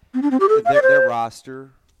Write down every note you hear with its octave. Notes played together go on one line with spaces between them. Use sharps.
C4
D4
C4
G4
A4
F5
D5
C5